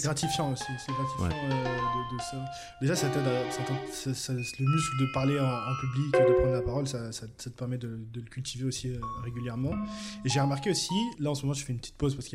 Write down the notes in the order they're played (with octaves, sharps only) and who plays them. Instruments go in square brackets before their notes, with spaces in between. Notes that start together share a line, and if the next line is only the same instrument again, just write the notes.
[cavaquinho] G5
G#5
C5
A5
A#4
F4
C6
F5
[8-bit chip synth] D#4 F#4 G4
[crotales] D#7
E6
C7
F#7
D#6
F6
C#6
E7
[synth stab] F#4 C5
[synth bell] C#6
G#3
G#5
A#5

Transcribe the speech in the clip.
C'est gratifiant aussi. C'est gratifiant euh, de, de ça. Déjà, ça t'aide, à- ça, t'aide- ça- ça- le muscle de parler en, en public, de prendre la parole, ça, ça, ça te permet de, de le cultiver aussi euh, régulièrement. Et j'ai remarqué aussi, là en ce moment, je fais une petite pause parce qu'il